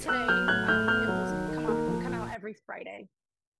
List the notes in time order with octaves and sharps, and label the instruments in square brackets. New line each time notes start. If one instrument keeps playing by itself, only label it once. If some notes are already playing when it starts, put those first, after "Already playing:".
[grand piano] B3 E6 F#6
F#3 F6 G6
A2 F#6 G#6
A2 F6 G6
B3 F6 G6
F#3
D#3
D#3
A#3
F3
A#2